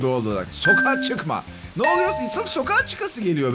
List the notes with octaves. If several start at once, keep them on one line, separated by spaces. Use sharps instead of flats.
C4 D5 G6
D#5 A5